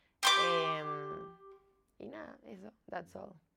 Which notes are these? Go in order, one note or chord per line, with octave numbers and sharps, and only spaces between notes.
G4 C6 D6